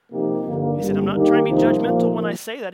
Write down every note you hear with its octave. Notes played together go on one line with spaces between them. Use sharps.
C3 F3 A#3 D#4 G4
G2 D3 G3 A#3
G#1 G2 D3 G3
D#2 D#3 A#3 D#4 G4
C2 C3 F3 A#3 D#4
A#2 F3 A#3